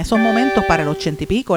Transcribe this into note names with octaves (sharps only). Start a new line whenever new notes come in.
G4 D5 G5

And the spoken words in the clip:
esos momentos, para el ochenta y pico,